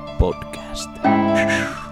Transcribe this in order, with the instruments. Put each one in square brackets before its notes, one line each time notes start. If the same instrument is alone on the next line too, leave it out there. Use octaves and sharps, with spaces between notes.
[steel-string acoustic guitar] G#2 [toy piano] C#4 G5 [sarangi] E4 [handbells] E5